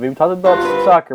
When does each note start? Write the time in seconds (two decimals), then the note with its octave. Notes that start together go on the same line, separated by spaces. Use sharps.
0.45 G2 F4 F#4
0.62 C4 B4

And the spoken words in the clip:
We talked about soccer.